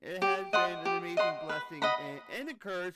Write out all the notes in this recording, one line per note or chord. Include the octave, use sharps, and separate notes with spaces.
G4
D#5 F#5 C6
G4
D#5 F#5 C6
B4
D#5 F#5 B5